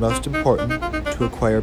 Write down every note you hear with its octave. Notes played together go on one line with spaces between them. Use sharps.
C4
D#4
D4
D#4
F4
D#4
D4
C4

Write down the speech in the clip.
most important, to acquire